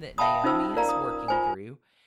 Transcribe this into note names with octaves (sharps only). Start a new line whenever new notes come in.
E5 F5 G5 A5 B5 D#6
C#4 D#4 F4 C5 E6
A#4 D5 F5 A#5
D#6
F4 C5 G#5